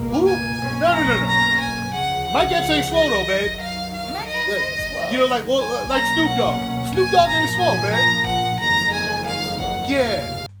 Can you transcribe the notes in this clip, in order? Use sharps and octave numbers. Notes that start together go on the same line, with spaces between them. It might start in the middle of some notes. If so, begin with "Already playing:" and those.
Already playing: C#2 B2 A#3
G#5
B1 B2 A#3 C#4
A#5
A#5
G#5
C#2 C#3 F3 F#5
F#5
D#5
F#2 D#3 F#3
F5
F5
D#5
F#1 F#2 D#3
G#5
B1 B2 A#3 C#4 A#5
F#5
G#5
A#1 A#2 F3 A#5
G#5
A#5
F#5
F#1 F2 D#3 G#3 A#5
G#5
F5
F#5
F1 D#2 C#3 F5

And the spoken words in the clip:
Who? No, no, no, no. Mike Epps ain't swole though, babe. My cat Yeah. ain't swole. You know, like well, uh, like Snoop Dogg. Snoop Dogg ain't swole, babe. Snoop Dogg ain't swole. Yeah,